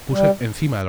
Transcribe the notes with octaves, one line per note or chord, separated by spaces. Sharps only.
G3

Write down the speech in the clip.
puse encima del